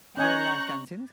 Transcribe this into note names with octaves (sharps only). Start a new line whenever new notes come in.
C#4 D#5 G#5 A#5 C#6 F#6 G6